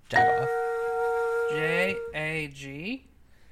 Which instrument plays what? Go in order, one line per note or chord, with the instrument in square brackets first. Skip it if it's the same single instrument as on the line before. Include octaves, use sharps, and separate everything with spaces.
[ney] A#4 [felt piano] F#5 A#6